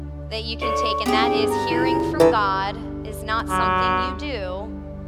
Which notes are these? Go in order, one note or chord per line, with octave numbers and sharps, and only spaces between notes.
A4 C#5 D5 C#6
B3 C4 G4 G#4 G5
A#5
C#3 E4 F4
D#3 E3 A4
F#3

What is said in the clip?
that you can take, and that is hearing from God is not something you do,